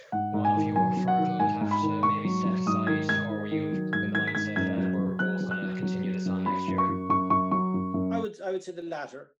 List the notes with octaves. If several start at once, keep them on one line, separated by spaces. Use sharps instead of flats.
G#2 F#5
G#2
G#5
D#3
F#3 G#5
F#3
F#5
D#3
G#2 G#5
G#2
B5
D#3
G#2 C#6
F#3
F#3
G#2 D#6
D#3 G#6
G#2 G#6
D#3
D#3
F#3
G#2 G#6
D#3 G#6
B6
G#2 G#6
F#2 G#6
F#3
F#3
F#3 F#6
F#3
F#6
F#3
F#3
F#3
F#2
F#3 B5
F#2
C#6
F#2
F#2 C#6
F#2 C#6
F#3 C#6
F#2
F#2